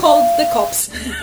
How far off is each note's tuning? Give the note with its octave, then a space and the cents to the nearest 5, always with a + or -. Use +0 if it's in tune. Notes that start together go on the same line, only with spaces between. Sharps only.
F5 -35